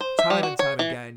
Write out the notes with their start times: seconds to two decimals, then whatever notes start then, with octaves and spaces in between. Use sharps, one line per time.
0.01 C5
0.19 E5
0.30 G3
0.43 F#4
0.59 C#5
0.79 E3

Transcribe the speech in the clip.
time and time again.